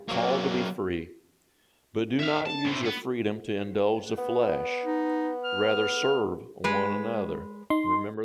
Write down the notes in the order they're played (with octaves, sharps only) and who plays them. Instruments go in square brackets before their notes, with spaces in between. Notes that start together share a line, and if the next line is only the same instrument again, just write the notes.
[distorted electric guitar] F#3 A#3
E5 F5
A5
A2 C3
B3
[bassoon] B3
[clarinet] D#4
F6
[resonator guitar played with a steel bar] G#3 B4
[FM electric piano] D#4 C6